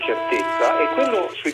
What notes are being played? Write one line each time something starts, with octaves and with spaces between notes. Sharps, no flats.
E4 E5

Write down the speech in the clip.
certezza e quello sui